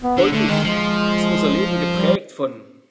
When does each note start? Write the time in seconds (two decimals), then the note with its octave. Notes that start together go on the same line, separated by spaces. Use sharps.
0.02 B3
0.17 D3
0.32 D3 A3
0.49 D#3 G#3
0.64 F3 G#3
1.89 G3